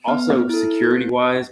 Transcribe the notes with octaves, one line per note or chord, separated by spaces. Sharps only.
B3 F6
E4 A4
G6
B3 F#6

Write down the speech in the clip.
Also, security wise,